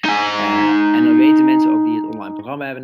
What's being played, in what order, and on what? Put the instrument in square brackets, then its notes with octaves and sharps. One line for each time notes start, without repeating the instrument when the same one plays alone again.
[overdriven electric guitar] D#4 G#5